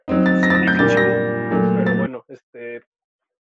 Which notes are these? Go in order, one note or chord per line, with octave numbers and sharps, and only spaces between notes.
F#3 C4 D#4
A6
A#6
A6
A#6
G6
A#2 G3 A#3 D4 A6
A#6
A#2 F#3 A3
A6